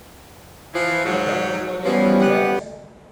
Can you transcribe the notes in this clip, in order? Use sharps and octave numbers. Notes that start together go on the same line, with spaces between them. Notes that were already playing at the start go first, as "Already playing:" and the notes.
E3 F3
G#2 F#3
E3 F3 G3 B3 C#4
G2 B3 G4 F#5